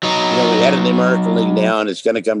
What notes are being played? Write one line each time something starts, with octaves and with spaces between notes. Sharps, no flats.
F#3 D#4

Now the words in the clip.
You know, we've had it in the American League now, and it's going to come